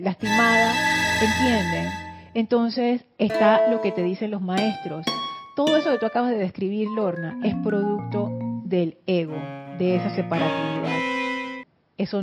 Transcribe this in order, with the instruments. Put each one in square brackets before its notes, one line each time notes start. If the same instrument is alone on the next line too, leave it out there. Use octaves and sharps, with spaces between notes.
[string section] A1 F2 D#4 A5 G#6 B6
[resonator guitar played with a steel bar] A3 E4
[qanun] G5
C#6
D5
[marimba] C6
C5
G#6
B3
F3
C#4
F#6
G#5
A#2
A#3
C5
A#3
[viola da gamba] C#3
A#2 F3
D#3 C#4
C4 B4 C5